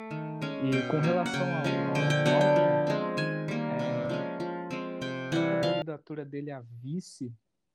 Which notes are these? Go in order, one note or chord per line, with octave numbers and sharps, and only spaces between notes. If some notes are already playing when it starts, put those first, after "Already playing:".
Already playing: A3
D#3
G#3 C#4
B2 G5
F#3 A#3 C#4
F#5
C#3 G5
F3 G#3 C#4
D3 G5
G5
F#3 B3 D4 F#5
G5
F3
G#3 C4
D#3 G#5
G3 A#3
C3
F3 G#3 C#4
F3
G#3 C4
C3 G5
E3 G3 F#5
F3 F5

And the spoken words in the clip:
e com relação ao, ao Alckmin, a candidatura dele a vice